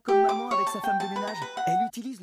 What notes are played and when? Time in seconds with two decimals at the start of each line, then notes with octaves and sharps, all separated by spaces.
0.08 G4
0.29 D6
0.51 C#5
0.67 A5
0.84 G5
1.00 A5
1.16 B4
1.27 A#5
1.42 B4
1.57 F#5